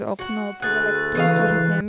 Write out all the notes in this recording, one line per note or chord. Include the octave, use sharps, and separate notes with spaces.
F#4 F#5
D2 G#4 F#6 A6
C#3 E3 D#5 F5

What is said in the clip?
okno, podelektujcie się tym,